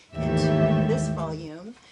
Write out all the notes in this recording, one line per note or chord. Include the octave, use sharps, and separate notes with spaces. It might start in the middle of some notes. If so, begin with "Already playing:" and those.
D#2 G#2 E3 A3 G4 E5